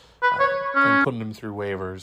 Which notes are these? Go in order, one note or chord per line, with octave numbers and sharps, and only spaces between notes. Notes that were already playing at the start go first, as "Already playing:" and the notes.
B4
C#5
C#4